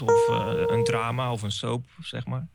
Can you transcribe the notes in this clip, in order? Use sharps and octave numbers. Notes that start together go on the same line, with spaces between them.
A#4